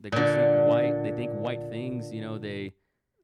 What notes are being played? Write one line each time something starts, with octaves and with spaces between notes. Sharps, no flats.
A#2 D3